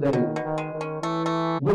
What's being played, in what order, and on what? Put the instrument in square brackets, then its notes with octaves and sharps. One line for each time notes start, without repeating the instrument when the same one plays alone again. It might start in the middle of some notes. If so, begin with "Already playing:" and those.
[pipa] B2 [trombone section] D#3
[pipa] B2
[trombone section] D#3
[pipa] G#3
[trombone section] D#3
[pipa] C#4
[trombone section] E3 [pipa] A3
[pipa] A3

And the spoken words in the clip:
дарил. Вы,